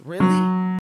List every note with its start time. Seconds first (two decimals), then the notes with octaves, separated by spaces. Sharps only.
0.20 F#3